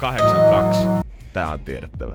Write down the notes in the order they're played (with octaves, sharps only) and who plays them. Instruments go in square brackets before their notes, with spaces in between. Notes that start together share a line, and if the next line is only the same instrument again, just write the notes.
[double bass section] A2 E3 F#3 [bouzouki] D#5